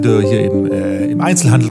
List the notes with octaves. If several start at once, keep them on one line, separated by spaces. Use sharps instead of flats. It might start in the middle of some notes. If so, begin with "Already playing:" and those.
Already playing: D4
G4
C5
G4
D4
C5
D4
D4
F3
F3
D#4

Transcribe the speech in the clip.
du hier im, äh, im Einzelhandel